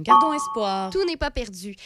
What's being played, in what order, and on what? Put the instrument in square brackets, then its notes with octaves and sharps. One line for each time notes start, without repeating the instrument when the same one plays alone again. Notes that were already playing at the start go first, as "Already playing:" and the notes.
[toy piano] A5 C#6 D#6